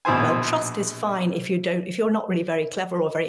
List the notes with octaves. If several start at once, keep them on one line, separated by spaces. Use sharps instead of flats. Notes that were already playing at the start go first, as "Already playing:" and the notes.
A#1 B2 E4 C5 G#5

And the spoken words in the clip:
well, trust is fine if you don't, if you're not really very clever or very